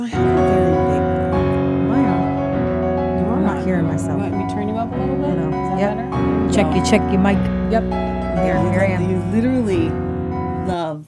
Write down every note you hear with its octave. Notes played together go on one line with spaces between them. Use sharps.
F#1 E2 B2 F#3 F#5
E5
C#5 F#5
F#5 B5
F#1 F#2 C#3 F#3 G#5 C#6
F#5 B5
F#5
E5 G#5
E5
C#5
E2 B2 F#3 E5
C#5
E5
C#5 F#5
E5 G#5
G#1 F#2 E3
F#5 B5
C#2 B2 F#3
F#5 B5
E1 E2 C#3 F#3 G#5 C#6
F#5 B5
B1 B2 F#3
E5 G#5
E5
E5
C#5 F#5
G#1 G#2 E3 F#5 B5
F#1 E2 B2
F#5 B5